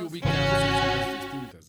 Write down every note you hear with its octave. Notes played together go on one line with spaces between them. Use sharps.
G#1 C#3 E3 C#4 F#4